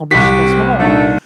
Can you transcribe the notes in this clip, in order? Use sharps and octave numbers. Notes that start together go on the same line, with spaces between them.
C2 F#4 G4 B6
C4
A#2 A3 D4 D#4